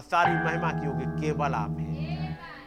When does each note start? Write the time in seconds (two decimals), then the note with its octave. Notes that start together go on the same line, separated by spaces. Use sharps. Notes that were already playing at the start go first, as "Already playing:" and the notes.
0.25 D#2 E3 G#4 F#5 G5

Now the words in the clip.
सारी महिमा की होगी केवल आप हैं।